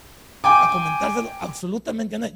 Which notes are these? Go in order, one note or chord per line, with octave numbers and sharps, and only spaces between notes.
G5 G#5 D6